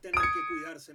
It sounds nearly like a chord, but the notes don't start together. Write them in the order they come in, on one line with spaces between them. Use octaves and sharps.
D7 D#6 G#6 C#7